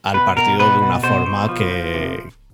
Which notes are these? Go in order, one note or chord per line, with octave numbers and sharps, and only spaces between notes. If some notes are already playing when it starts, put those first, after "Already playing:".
B2 B4
B2 A#4
B2 B4
B2
B2 C5
B2
F3
F3
C3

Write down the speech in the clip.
al partido de una forma que,